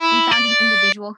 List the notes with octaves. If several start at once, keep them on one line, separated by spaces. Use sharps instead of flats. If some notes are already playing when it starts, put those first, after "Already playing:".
Already playing: E4
D5